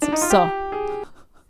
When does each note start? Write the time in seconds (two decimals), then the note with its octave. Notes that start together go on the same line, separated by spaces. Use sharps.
0.02 D4
0.12 D#4
0.22 F4
0.30 G4
0.72 G#4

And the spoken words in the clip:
So, so